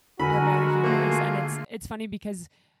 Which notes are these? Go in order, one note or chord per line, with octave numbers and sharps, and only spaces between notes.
D3 G#3 F#4 A#4 F#5 G#5 B5
A3 A#3 F4 G#4